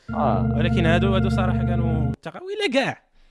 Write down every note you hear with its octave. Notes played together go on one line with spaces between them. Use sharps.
D2 B2 A3 A#3 F5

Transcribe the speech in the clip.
آه. ولكن هادو هادو صراحة كانوا ويلا كاع.